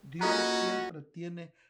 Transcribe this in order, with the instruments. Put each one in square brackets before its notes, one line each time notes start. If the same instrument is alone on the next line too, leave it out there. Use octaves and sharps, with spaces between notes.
[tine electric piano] A#3 D#5 F#6 [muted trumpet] C#4 [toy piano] F4 A4 A#5 [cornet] F#4